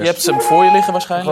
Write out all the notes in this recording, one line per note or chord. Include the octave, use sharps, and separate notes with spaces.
F4
G#5
A#4
G#5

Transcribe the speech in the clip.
Je hebt hem voor je liggen waarschijnlijk.